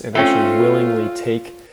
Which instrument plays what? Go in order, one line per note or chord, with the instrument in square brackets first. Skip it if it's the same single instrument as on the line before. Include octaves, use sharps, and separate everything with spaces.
[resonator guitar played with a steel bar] A3 C4 C#4 [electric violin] F4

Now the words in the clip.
and actually willingly take